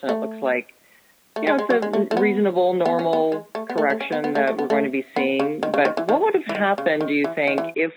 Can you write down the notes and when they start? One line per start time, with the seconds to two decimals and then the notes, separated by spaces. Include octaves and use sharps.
0.09 A3
1.36 A3
1.47 G#3
1.59 G#3
1.70 F#3
1.82 G#3
1.93 A3
2.11 A3
2.17 B3
2.85 B3
2.99 C#4
3.13 B3
3.32 G#3
3.55 A3
3.70 B3
3.78 A3
3.90 A3
4.01 C#4
4.12 B3
4.24 B3
4.35 A3
4.47 A3
4.58 B3
4.70 A3
5.16 B3
5.40 C#3
5.63 D#3
5.74 C#3
5.85 D#3
5.97 E3
6.09 D#3
6.49 E3
6.55 D#3
6.78 C#3
7.01 D#3
7.24 E3
7.47 D#3
7.58 E3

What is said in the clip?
and it looks like you know it's a reasonable, normal correction that we're going to be seeing. But what would have happened, do you think, if